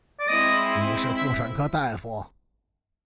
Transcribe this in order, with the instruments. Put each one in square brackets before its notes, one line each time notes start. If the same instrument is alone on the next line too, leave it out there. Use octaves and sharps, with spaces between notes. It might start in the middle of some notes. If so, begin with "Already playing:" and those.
[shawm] D5
[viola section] G#3 C4 E4 [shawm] D#5
[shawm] E5